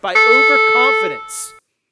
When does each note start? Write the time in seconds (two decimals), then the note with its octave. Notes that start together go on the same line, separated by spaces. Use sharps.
0.15 A4